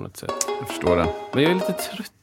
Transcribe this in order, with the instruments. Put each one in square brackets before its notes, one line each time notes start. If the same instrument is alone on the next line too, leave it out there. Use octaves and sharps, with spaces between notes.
[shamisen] C#5
G#4
E4
D#5
G#4
C#4
A#4
D#5
F5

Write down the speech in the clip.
något sätt. Jag förstår det. Men jag är lite trött